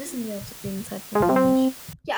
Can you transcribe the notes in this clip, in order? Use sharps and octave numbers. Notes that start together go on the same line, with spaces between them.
G#3
F3
C3
C4